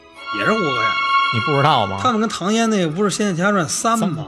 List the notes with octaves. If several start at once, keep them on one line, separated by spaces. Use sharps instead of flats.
C#6 F6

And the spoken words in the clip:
也是胡歌演的。你不知道吗？他们跟唐嫣那个不是《仙剑奇侠传三》三吗？